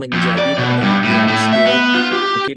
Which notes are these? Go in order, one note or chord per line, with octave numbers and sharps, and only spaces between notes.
F2
D5
B2
G2
A2
A2
E5
B3
F4
G4